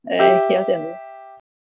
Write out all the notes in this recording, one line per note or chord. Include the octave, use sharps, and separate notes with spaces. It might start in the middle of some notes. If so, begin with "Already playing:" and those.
G4 E5